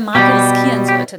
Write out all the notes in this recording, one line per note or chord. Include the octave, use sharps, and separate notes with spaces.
B2 G3 G4
G4